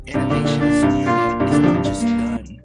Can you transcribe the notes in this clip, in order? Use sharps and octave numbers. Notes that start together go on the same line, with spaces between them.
G2 C3
A#2 D3
A#2 D3
A#2 D4
G2 C3
A#2 F4
A#2
A#2
G2 C3
A#2 D3 D4
C3 F3
G2 C3
G2
A#3